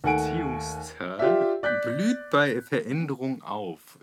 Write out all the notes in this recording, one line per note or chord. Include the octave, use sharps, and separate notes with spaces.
D#2 A3 F#5 G#5 D7
F4 G4 D5 E5
D5 F#6 G6 B6